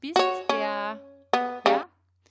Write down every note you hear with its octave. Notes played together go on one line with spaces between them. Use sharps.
F#4 C#5
C#4
B3
C#3 G3